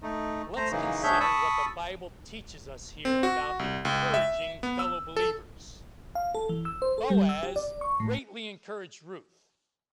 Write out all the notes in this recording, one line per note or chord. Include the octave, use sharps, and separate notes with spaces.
A3 D#4
A3 C5 A#5
C#3 E3 F#3 A#3 D#4
G#2 D4 G#4 C#5 E5 G6
A5 B5 C#6 D#6 E6
C4
F#4
C2
C#2
E5
B3
E6
A4
F5
A4
E3
E6
C5
A4
G3
E6
G4
D5
C#6
A2